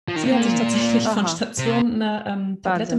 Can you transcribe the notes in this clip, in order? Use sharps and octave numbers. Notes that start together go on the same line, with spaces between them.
F3
D#3
C3
A#2
C3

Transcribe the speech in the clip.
Sie hat hm. sich tatsächlich Aha. von Station eine ähm, Tablette Wahnsinn.